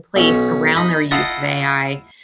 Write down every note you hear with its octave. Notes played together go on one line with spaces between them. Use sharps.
B1 C#4
D#4 D#5 B5
E4 F4 D#5 F#5 A5 A#5